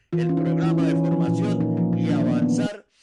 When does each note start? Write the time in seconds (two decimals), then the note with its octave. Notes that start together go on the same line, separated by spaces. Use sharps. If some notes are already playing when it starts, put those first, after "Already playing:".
0.13 E3 F4
0.29 C#4
0.37 D#4
0.46 E3
0.63 E3 E4
0.79 C#4
0.96 E3
1.12 F3
1.27 A#2
1.44 A#3
1.60 A#2 D#4
1.77 F3
1.93 A#2
2.09 D#3 D4
2.26 B3
2.42 B3